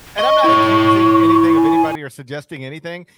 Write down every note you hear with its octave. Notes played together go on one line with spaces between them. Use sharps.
D#5 C#6
E4 C#5
G#5